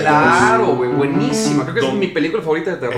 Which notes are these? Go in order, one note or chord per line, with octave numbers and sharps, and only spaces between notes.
D3
B2
B2
D3
C#3
D3
A3
D3